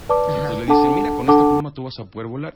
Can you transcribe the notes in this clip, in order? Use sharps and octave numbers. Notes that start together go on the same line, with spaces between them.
B4 D5 A5 D6
D4 A4 F#5 A5 D6
D4 A4 F#5 A5 D6